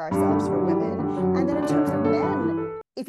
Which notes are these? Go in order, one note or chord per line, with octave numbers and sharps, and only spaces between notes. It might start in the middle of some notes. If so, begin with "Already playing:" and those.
G2 G3
D3 A3
G2 G3
F#3
E3 G3
F#2 A3
D3 G3
F#2 F#3
E3 C#4
D2 D4
D4
D3 C#4
G2 C#4
D3 A4
G2 B4
E3
A4